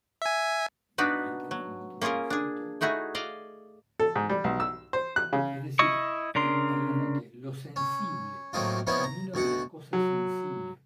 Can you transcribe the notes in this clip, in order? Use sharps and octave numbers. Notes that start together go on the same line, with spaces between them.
E5 G#5
B3 D4 D#4 F#4 B4
F#3
A#3 C#4 F4 G#4 A#4
D4 G#4
A3 D#4 E4 F#4 G#4
D5 D#5 F5
A4
G#2
G3
B1
E6
C5
F#6
C#3
E4 D#5 C#6
C#3 D4 A#4 C6
C#4
A2 F#3 A#3 C4 D#4 F4
F3 B3 C#4 D#4 E4
A#5
D2 B2 F#4 F#5
F#3